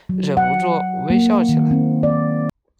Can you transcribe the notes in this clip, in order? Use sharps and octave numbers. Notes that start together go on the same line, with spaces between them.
F#3
F#5
A#3
D#3
C4
D5